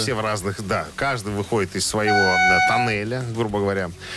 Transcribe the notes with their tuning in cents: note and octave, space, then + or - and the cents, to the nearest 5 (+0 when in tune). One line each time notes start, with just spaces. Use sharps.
F#5 +10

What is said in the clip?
все в разных, да. Каждый выходит из своего э, тоннеля, грубо говоря.